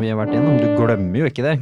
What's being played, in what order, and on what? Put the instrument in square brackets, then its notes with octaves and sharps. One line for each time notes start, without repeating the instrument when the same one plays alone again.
[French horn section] E2 D3 F#3 A3 D4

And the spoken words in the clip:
vi har vært igjennom. Du glemmer jo ikke det.